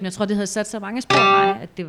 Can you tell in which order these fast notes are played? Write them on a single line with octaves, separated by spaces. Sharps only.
G4 G#3 G3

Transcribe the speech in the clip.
men jeg tror, det havde sat så mange spor i mig, at det